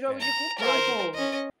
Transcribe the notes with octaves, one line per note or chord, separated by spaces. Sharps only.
A#5
A#4 C5
C#4 D#5